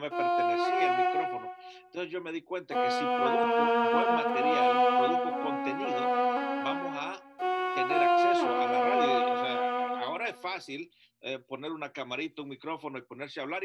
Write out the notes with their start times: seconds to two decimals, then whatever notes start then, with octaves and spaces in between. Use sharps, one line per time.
0.13 F4
0.65 F#4
2.73 B3
3.25 A#3
4.29 B3
5.32 C#4
5.84 B3
6.36 C#4
7.40 F#4
7.92 F4
8.44 B3
9.48 B3